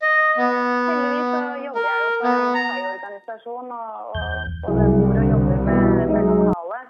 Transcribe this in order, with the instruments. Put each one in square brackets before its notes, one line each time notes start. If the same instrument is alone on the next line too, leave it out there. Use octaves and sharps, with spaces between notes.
[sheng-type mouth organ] D#5
B3
A#4
B3
A#5
[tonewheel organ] E2 G6
[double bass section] C2 [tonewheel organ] F#3 E4 G#4
[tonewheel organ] D3
[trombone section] B2 E3 G3 [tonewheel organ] E5
[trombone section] F#3 G#3 D#4